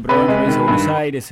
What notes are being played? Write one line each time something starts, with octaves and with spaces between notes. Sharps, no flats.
C3 B4
G#3
D#3
G2